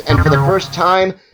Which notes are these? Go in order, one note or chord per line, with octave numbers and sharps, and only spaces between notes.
A#2
F2
D#3
C#3